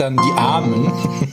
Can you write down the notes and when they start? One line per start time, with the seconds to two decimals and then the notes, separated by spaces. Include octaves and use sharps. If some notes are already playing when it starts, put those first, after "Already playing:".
0.18 F3 C6
0.41 A#2
0.63 A#2
0.86 F3